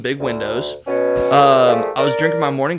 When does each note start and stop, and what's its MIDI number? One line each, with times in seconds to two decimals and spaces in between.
0.19 0.73 38
0.87 1.33 47
0.87 1.33 61
1.37 1.64 37
1.37 1.64 50
1.66 1.89 53
1.66 1.89 55
1.66 1.89 57
1.66 1.89 58
1.66 1.89 67
1.66 1.89 68
1.98 2.50 70
1.98 2.50 74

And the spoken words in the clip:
big windows. Um, I was drinking my morning